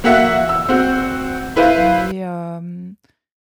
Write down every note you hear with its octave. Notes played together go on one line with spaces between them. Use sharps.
A#3 F#4 E5 F#5
E6
C4 F#4
E4 B4 C5 F5